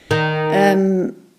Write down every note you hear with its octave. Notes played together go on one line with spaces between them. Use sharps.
D#3